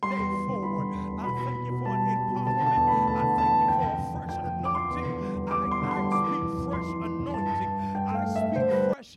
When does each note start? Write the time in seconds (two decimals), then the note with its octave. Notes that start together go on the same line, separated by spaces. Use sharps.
0.03 G3 C6
0.18 E2
0.32 G3
0.48 D3
0.63 G3 B5
0.78 D3
0.94 E2
1.10 E2
1.24 B2 B5
1.39 B2
1.55 B2
1.70 B2
1.85 G3 A5
2.00 G3
2.16 G3
2.30 B2
2.46 D3 A5
2.61 D3
2.66 A5
2.76 E2
2.87 A3 B5
3.07 E2 A5
3.23 D3
3.37 E2 A5
3.53 D3
3.68 F2 G5
3.83 F2
3.98 F2
4.14 F2
4.29 F3 G5
4.44 F2
4.60 F2
4.65 D6
4.75 F3 C6
4.90 E2
5.06 D3
5.21 G3
5.36 E2
5.51 G3 D6
5.66 E2
5.71 C6
5.82 D3
5.91 C6
5.97 G3
6.12 E3 D6
6.27 E3
6.42 F2
6.57 F2
6.73 F2 C6
6.88 E3
7.03 E3
7.19 F2
7.34 G2 A5
7.50 G2
7.64 G2
7.80 G2
7.95 G2 G5
8.11 A3 F5
8.25 A3
8.36 A3 E5
8.56 D3 C5
8.71 G3 B4